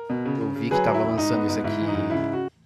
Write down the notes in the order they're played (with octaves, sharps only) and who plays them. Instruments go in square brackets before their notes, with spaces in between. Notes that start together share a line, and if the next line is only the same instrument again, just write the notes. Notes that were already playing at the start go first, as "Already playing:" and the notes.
Already playing: [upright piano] A#4
B2
C#3
C#3
C#3
F#3 G#4 B4
F#3
E4
E1
G#2 D#4
B3
G#2
G#2 E4
E3
D#4
G#2
C#3 E4
F#4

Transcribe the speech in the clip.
eu vi que tava lançando isso aqui,